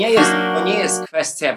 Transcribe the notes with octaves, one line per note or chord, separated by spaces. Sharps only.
F#3 A#3 D4 D#4 F#4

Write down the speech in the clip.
nie, jest, to nie jest kwestia